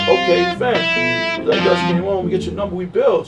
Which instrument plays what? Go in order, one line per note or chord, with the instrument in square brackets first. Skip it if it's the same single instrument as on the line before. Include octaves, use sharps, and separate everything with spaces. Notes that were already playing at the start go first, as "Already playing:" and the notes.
Already playing: [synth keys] G3 [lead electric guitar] F4
[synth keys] C4 G4 C5 F5
E2
C3 G3
[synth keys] F3 [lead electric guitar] E4
[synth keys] B3 F4 A4
G3
C4 E4 G4 C5
[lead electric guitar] G3
[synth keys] F2 [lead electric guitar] F3
[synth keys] E3 G3 C4
F2
E3 A3 D4 A4
E2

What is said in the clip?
but okay, we fam. He's like, yo, I just came home, we get your number, we build.